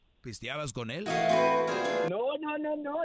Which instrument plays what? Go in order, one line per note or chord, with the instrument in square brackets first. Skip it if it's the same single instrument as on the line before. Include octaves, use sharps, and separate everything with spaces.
[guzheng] E3 A3 [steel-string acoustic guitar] F#4 D#5 F5
[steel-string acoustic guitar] C4 F#4 B4
[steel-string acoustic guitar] B2 G3 [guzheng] F4 G#4 C5
[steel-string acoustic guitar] E3 A3 D4